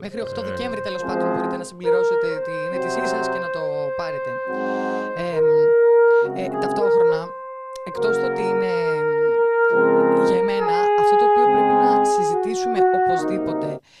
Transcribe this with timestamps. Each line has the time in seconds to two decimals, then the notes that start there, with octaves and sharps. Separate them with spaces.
0.11 C5
0.98 F#2 F3 G#3 C4
1.85 A#4
2.28 C5
2.72 C3 F#3 C4
3.59 C5
4.47 G#2 F#3 C4
5.34 A#4
6.21 F#2 C#3 G#3 C4 F#4
6.50 G#4
6.79 A#4
7.08 C5
7.95 C#3 F#3 A#3 A#4
9.70 C#3 F3 G#3 C4
10.56 G#4
11.44 C#3 G#3 C4
12.32 F#4
12.75 F#4
13.18 C3 F#3 A#3 D#4